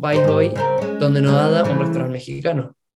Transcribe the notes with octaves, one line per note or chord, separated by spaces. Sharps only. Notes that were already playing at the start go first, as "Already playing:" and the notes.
D#4 G4 C5
G#2 G4
C#3 C4 A#4
G#3 C#4
C3 G#3
C#3 E3 A3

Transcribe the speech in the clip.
país hoy donde no haya un restaurante mexicano,